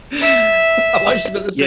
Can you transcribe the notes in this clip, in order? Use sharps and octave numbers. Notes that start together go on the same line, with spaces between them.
E5